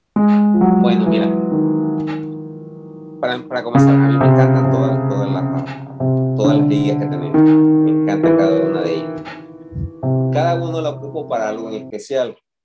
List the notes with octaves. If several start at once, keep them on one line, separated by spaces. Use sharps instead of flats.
G#3
F3
F#3
E3
D#3
C#3
C3
C3
C3
D3
D#3
E3
C3